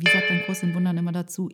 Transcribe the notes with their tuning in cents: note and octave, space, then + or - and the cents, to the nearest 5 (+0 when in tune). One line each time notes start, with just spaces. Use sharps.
G#4 +45 D5 +0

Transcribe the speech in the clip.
Wie sagt ein Kurs in Wundern immer dazu?